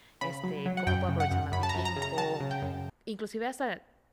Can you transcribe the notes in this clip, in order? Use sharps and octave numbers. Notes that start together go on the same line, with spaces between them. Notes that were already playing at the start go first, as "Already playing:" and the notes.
C#3 B5
F#3
F#3
F#5
F#2 G5
C#3
F#5
F#2
F#2 B5
A5
A#5
F#2
A#5
C#3
A#5
F#3 A5
C#3
G5
F#2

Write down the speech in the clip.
Este, ¿Cómo puedo aprovechar más mi tiempo? Inclusive hasta